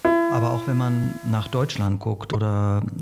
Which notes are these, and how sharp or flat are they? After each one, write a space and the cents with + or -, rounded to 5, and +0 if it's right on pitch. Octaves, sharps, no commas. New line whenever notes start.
E4 +35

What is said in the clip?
Aber auch wenn man nach Deutschland guckt oder